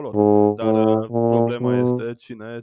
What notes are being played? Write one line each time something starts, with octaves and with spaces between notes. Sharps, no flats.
G#2
A2
A#2
B2